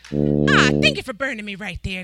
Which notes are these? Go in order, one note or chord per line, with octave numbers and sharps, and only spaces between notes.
D2